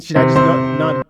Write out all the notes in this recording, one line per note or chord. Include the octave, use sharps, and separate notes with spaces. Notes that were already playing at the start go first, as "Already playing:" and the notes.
C3 C5
C3 C5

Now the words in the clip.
Should I just not not?